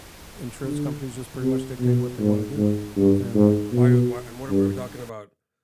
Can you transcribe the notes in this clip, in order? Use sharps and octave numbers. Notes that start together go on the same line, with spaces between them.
D3
C3
B2
G#2
G#2
G2
G#2
B2
G2